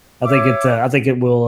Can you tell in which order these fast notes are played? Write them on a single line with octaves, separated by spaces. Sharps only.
D6 E5 C#5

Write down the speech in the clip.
I think it. Uh, I think it will.